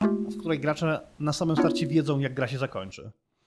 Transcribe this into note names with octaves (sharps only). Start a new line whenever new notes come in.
G#3 A3 F4 G4
B3 D4 E4 F4 C#5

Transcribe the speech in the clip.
w której gracze na samym starcie wiedzą, jak gra się zakończy.